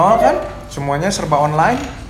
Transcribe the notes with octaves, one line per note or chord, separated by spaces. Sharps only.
E5
F5
D#5
D5